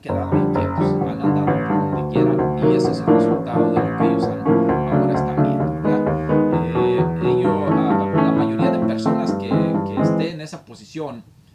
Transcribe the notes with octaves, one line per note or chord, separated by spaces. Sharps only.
F#1
F2 D3 G3
F#1
F2 D3 G3
A1
G2 D3
A1
G2 D3
D2
C3 D#3 F#3 A#3
D2
C3 D#3 F#3 A#3
A1
A2 F3 A#3 D4
A1
A2 F3 A#3 D4
A1
A2 F3 A#3 C#4
A1
A2 F3 A#3 C#4
D2
C#3 F#3 A3 D4
D2
C#3 F#3 A3 D4
D#2
D#3 G#3 B3
D#2
D#3 G#3 B3
E2
B2 F#3
E2
B2 F#3
G2
E3 A3 C#4
G2
E3 A3 C#4
A2
F3 A3 C4
A2
F3 A3 C4
G2
E3 G#3 C4
G2
E3 G#3 C4